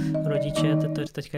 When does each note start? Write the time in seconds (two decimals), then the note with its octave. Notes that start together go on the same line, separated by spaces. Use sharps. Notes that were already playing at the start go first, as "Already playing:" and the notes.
Already playing: D#3 G3 C4 D#4
0.14 D#5
0.35 D5
0.56 D#3 A#3 D#4 D#5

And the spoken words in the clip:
rodiče, te, teďka